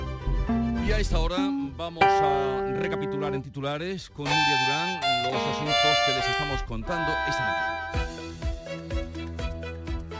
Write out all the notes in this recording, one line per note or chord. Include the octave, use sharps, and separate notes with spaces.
F#1
A#3
E1
E1
C#4
G3 G4 G5
G5 A5
F5
G#3 A#3
D5 F5
G4
E4 G5